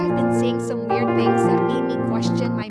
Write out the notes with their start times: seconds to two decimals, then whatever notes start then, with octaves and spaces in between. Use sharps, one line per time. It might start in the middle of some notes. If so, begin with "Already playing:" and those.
Already playing: F3 F4
0.09 A#2
0.35 A#3
0.63 A#3
0.90 A#2 G4
1.07 F4
1.17 A#3
1.26 G4
1.44 F3
1.71 C4
1.98 A#2
2.24 F3